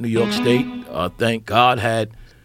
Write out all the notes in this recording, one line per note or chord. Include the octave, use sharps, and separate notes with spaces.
G#3
B3